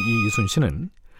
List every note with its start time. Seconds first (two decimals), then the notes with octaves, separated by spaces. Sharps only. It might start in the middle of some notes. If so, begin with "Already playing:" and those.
Already playing: D#6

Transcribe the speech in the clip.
이 이순신은